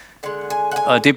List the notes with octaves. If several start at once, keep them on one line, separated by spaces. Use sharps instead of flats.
D3 G#3 F#5
G#5
F#5
G#5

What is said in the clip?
Og det